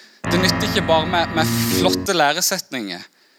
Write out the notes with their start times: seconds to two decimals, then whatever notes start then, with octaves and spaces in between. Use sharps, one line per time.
0.24 A1 F2
1.33 A#2
1.71 F#2